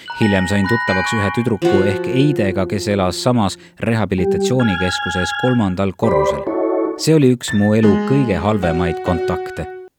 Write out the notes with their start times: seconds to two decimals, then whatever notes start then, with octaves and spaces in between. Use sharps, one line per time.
0.06 A#5 F#6 F#7
0.22 G#5 A#6 F#7
0.64 B5 F#6 A#6
0.88 G#5 F#6 G6 C7 D7 F#7
1.06 C#6
1.62 F3 F#4
4.18 G3 G4
4.60 G#5 F6 G#6
6.03 G4 C5 D5 B5
6.47 D#4 E4 F#4 A4 C#5
7.48 A6
7.83 G#3
8.63 F#4
9.06 F#4